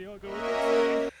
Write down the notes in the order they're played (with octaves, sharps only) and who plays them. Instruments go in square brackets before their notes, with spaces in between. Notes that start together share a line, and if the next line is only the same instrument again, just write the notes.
[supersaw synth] A#3 C#4 F#4 A#4 D#5 E5